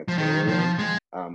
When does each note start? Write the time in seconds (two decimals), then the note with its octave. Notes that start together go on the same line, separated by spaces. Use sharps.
0.08 F3
0.18 D#3
0.49 F3
0.79 G#3